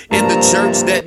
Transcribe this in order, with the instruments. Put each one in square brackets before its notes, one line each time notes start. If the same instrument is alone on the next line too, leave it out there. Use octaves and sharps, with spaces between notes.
[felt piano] G2 [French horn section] C3 F3 [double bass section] A#3 [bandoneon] A5 A#5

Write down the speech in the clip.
in the church that